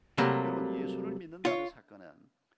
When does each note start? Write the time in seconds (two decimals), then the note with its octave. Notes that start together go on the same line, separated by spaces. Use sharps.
0.18 C3 F#3 G3 A3 A#3
1.45 F4 C#5